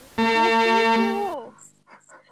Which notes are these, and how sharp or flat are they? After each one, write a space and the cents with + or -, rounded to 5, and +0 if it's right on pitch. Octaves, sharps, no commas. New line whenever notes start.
A#3 -45